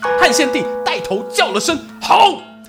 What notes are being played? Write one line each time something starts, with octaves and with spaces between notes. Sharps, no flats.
B4 G#5 A#5 C#6 D6 F#6